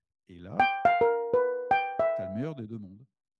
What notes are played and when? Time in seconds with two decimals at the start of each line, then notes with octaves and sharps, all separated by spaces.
0.60 G5
0.85 F5
1.01 A#4
1.34 B4
1.71 G5
1.99 E5